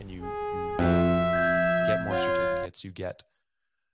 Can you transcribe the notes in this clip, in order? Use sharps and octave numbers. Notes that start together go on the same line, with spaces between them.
G#4
F2 F#4 E5 G5 F#6
G6 G#6
F4 C#5 F#5 G#6